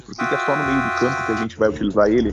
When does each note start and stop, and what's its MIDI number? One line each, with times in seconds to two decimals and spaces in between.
0.19 1.43 65
0.19 1.43 66
0.19 1.43 76
0.19 1.43 79
0.19 1.43 87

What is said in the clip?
Por que, que é só no meio do campo que a gente vai utilizar ele?